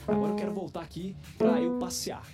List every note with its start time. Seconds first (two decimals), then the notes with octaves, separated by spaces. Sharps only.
0.08 G#3
1.40 A3
1.46 B3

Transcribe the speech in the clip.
Agora eu quero voltar aqui pra eu passear.